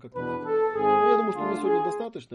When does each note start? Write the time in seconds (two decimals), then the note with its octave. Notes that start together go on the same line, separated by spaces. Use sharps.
0.13 E2 B2 B3 D4 B4
0.44 A4
0.74 G#1 G#2 G#3 C4 G#4
1.34 D2 D3 A3 D4 F4
1.64 G#4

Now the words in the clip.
как-то так. Ну, я думаю, что на сегодня достаточно.